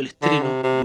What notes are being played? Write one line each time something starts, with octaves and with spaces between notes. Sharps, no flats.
D3
C3
C3